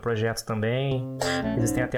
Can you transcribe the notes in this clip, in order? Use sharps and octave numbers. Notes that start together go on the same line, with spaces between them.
C3
F2
A#1 A3 C#4
G#2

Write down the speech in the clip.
projeto também. Existem até